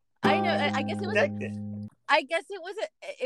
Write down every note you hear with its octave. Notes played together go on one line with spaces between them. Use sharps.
G#2 G4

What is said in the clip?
I know. I- I guess it was. A. I guess it was a.